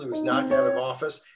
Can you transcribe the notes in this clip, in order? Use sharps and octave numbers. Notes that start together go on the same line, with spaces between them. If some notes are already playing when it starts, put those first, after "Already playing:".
D#4
C4
C4 C#5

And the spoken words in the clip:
He was knocked out of office.